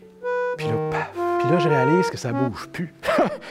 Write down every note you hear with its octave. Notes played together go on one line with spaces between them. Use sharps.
B4
D#3
F4
A#4
C#4